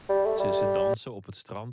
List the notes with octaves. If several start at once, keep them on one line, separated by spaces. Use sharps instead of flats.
G3
A3
G3